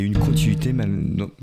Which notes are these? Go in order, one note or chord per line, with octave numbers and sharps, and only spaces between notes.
D#3 D4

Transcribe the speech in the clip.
eu une continuité mal-